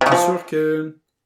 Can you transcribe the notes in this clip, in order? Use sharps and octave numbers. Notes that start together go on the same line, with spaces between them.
C3
C#3
F3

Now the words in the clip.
C'est sûr que